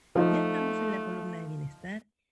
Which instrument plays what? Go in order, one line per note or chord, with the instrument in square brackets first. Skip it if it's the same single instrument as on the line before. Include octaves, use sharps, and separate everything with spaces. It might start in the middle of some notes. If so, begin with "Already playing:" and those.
[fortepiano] F3 D#4 F4 [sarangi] A3